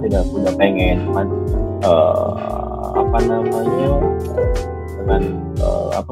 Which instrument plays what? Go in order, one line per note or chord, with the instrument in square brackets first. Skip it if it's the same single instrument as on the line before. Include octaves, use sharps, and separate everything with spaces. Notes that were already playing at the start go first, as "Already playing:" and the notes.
Already playing: [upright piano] E2 C3 D#3 C4
C#4
C#4 D#4
D4 E4
D2 D3 F#3 A3 D#4 F4
F4 G4
F#4 G#4
E4 F#4
A2 F3 G#3
F4 G4
F#4 G#4
F#4 G#4
C#2 B2 F#3 F4 G4
G4 A4
A4 B4
F#2 C#3 E3 G#3 G4 A4